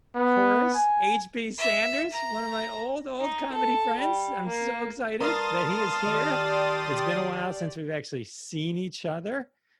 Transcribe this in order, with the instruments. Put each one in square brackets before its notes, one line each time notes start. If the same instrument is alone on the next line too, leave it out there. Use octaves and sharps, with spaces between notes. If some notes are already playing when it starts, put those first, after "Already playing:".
[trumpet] B3
G#5
[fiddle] E5
A#5
[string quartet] D#4
A4
G3
A#3
[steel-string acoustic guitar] G2 A#4 A#5 [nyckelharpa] F5 A5 [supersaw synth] C6 D#6 A6
[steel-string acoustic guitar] D#3 [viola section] G4 D5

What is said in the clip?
Horace H.B. Sanders, one of my old, old comedy friends. I'm so excited that he is here. It's been a while since we've actually seen each other.